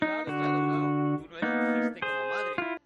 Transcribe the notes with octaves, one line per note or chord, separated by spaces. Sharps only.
D#4
D3 F#4
A#3 B3 D#4
G#4 C5
E4 F4